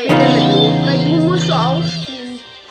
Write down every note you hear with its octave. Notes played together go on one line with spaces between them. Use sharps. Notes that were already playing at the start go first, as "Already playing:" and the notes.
E2 C#3 B3 D#4 F4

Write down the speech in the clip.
spiele mit Lu. bei du musst du auch spielen.